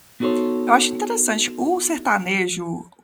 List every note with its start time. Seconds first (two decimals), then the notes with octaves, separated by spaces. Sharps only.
0.20 B3 D#4 F#4 A4 C5 C#5